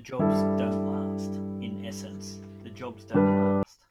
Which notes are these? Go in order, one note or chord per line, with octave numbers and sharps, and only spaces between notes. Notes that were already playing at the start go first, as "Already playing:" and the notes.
G2 G3 E4 A4
G2 G3 D4 B4